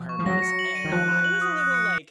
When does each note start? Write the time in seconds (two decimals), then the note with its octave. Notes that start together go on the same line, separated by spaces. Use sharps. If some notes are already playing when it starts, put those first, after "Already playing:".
Already playing: F3
0.09 C#6
0.19 F3
0.26 F#3 A#6
0.42 C#7
0.59 F#7
0.75 D#7
0.85 D#3
0.92 F3 F#6
1.08 F#6
1.24 F#7
1.41 D#6
1.58 F#6
1.74 C#7